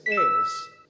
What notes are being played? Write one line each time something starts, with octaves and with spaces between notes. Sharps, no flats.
B6
E7
E6